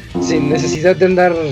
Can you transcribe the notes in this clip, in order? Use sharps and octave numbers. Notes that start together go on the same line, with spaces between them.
F2
F3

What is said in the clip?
sin necesidad de andar